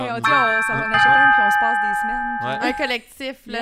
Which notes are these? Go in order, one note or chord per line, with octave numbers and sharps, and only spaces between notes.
A5 C#6 E6 G6 A6 D7
G#5 D#6 G6 A6 C7 F#7